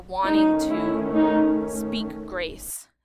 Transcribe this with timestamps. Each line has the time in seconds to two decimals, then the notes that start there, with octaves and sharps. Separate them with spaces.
0.24 D#3 A3 C#4 D#4
0.70 E4
1.15 D#4